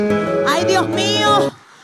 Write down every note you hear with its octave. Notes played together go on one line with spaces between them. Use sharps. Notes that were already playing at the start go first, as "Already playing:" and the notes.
Already playing: G#3
E3 E4
F#3
A2
G#3 D#4
D#4
C#3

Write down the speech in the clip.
Ay, Dios mío.